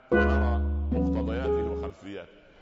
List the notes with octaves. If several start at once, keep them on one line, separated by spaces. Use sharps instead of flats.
D2 G#3 F4 B4 D6
E3 F#3 B3 C#4
G#4